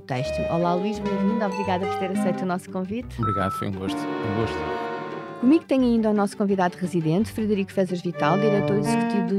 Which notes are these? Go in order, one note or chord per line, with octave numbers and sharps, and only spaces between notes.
D#5
G#4
G3 B4
A5
G#4 G5
G#3 C4
E6
A2 D3 D#3 A#3 D4 F4 F#4
D3 D5
A#3